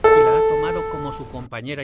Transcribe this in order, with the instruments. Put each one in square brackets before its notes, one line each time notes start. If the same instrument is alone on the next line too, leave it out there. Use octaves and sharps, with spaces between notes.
[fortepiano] A4